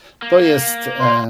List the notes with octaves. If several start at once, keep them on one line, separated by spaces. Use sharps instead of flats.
A#3
C6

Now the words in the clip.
To jest